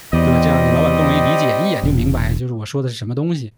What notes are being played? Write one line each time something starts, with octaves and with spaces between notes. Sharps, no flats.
E2 G3 C4 D#5
E1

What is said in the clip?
对吧？这样你老板更容易理解，一眼就明白，就是我说的是什么东西。